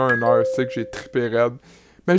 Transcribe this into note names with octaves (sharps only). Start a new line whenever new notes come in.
G#6
C5